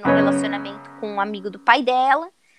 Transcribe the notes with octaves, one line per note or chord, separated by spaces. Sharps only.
F#2 C#3 B3 C#5 D#5